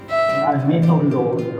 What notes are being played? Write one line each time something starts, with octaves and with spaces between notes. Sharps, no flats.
E5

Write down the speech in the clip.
Al menos lo,